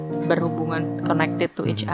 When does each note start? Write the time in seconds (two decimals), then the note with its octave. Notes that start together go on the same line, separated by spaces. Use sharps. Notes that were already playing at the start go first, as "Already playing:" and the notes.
Already playing: D#2
0.09 A#1 A#3
0.40 A#2
0.71 A#1
1.03 A#1